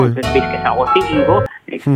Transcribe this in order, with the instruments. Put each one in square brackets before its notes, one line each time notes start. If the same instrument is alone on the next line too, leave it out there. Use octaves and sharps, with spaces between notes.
[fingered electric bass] F1 D2 B2 [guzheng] A3 F#4 D#5 [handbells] B3 E5
[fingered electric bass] F#1 E3 F#3 [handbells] F6
[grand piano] G#5 C#6 E6
[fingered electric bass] F#1 [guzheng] A#4
[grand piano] F#1 C#5 [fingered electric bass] D#3 F3 [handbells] C5
[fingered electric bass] G1 F#2 A2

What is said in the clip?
Entonces veis que es algo cíclico, eh, Hmm.